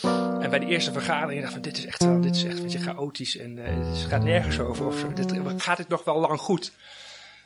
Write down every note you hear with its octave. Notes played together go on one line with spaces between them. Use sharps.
F#3 B3 A#4 D5 F5
F3
E2
A2
D#2
D3
F#3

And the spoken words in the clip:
En bij de eerste vergadering dacht ik van dit is echt wel, dit is echt een beetje chaotisch en uh, het gaat nergens over. Of dit, gaat dit nog wel lang goed?